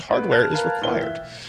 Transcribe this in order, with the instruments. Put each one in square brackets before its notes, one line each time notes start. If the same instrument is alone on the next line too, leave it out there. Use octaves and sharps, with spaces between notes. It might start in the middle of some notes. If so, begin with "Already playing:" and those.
[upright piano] A1 B4 D7
A5 F6 F#6 G#6 A6 F7
A#4 B4 F5 A5
A#2 E3 G5 G7
E5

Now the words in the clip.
hardware is required